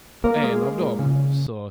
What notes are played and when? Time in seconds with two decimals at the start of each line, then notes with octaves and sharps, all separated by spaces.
0.24 A#3
0.44 G#3
0.81 A#2
0.99 C#3